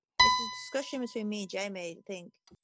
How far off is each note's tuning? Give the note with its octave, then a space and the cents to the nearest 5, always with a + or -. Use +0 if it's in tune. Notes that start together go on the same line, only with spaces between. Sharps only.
B5 +25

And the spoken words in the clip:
It's a discussion between me and Jamie. I think